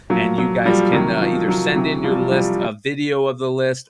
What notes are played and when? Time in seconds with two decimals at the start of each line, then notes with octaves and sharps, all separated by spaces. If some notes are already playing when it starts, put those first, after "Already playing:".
0.10 A#2 F3 F#3
0.38 F#3
0.65 F3 G3
0.93 C3 D#3 F#3
1.21 F3
1.48 F#3
1.76 C3 E3 F#3
2.04 F3 G3
2.32 F3 G3